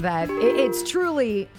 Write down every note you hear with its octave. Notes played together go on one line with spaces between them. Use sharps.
D4
G4
A#4
F4